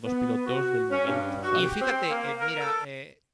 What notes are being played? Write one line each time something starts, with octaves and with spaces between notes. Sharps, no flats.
B3
F#4
C#4
G2
F#4
G4
C4
A#3
A#4
A4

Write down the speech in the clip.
dos pilotos del momento, Y fíjate, eh, mira, eh,